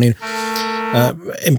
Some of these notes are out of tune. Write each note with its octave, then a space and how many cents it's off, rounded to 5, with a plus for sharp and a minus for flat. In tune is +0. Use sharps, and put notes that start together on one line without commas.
A3 +15 A#4 +0